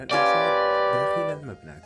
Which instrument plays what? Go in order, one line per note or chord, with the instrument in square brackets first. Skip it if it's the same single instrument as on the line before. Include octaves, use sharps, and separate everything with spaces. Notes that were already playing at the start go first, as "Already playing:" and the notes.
[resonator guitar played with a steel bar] A#3 C#4 F4 [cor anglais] G4 [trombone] B4 [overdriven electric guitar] D5